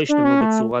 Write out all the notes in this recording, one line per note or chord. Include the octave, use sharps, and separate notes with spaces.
D4
C#4
A3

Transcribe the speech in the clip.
השתנו בצורה